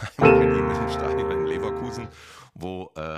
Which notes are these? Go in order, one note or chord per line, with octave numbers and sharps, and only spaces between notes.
D#2 C3 A4 A#4 D#7 E7